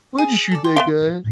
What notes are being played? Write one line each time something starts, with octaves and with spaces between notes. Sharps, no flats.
G#4 G#5
A4 D5
G5 C6
B3 E5 F5 C6 D7 G7